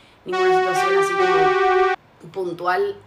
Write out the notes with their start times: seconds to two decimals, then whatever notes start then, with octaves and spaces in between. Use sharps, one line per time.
0.32 F#4
0.75 G4
1.19 F#4